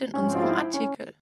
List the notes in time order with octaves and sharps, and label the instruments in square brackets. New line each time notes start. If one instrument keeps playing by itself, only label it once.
[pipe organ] G#2 F3 C4 [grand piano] C#4
[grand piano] F4
E4
C#4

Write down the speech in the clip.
in unserem Artikel.